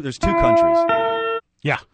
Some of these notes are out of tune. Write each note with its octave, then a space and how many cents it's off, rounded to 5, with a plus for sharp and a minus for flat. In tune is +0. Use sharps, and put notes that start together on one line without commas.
E4 +35
A#4 -45